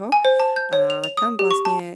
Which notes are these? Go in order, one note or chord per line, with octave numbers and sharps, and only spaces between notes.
G#5
C5
A5
G6
C#5
F7
F7
D#6
G4
C#6
A5